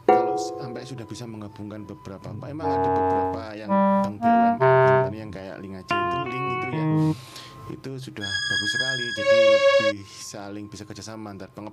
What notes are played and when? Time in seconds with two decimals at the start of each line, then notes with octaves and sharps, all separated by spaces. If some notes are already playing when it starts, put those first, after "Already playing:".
0.08 E4 F4 G#4 B4 C5 F#5
2.61 F#2
3.67 G3
4.22 A#3
4.61 C3
5.91 F4
6.26 F#4
6.73 D#3
8.19 G#6
9.16 C#5